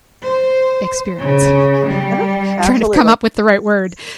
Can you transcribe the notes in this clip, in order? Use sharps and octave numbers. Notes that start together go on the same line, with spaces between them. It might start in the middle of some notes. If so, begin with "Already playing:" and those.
C5
C#3
G3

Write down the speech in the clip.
experience. Uh-huh. Trying to come up with the right word.